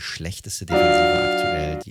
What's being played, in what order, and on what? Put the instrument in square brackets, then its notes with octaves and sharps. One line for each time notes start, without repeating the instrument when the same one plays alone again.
[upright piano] F#3 D4 F4 [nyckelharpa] F5